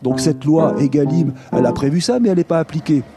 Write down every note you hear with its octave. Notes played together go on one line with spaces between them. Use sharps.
C3
F3 G#3 B3 D#4
C3
F3 G#3 B3 D#4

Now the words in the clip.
Donc, cette loi Egalim, elle a prévu ça, mais elle n'est pas appliquée.